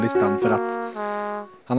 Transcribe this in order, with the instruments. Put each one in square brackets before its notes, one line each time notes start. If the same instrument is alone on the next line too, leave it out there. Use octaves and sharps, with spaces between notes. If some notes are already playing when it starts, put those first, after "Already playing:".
Already playing: [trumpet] C#4
[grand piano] F#4
[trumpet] A#3 [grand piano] F#4
[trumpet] G#3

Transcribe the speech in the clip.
listan för att han